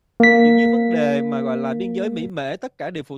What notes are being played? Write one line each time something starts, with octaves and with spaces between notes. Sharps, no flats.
A#3 B6